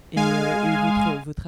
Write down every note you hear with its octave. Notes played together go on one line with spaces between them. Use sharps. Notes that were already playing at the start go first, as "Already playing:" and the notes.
G#3 F5 G#5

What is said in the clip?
Et, euh, et votre, votre